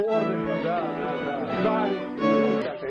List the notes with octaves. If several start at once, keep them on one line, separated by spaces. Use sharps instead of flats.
E3 A3 D4 E5
C#5
E3 B3 D4
F#5
F#3 B3 D4 E5
D5
D3 A3 C#4 C#5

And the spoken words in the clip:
Гордость, да, да, да. Зависти, ну всякое.